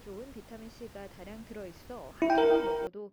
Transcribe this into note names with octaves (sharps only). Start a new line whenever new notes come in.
E4
G5
A#4